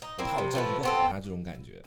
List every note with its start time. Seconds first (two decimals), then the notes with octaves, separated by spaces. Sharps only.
0.02 D#4
0.18 A#3 C4 D4 E4
0.38 C3
0.53 E3 F3 A3 B4
0.83 B3 C4 A4